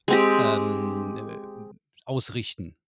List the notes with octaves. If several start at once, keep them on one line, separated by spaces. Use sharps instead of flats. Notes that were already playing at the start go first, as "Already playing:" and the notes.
G#3 C4 G4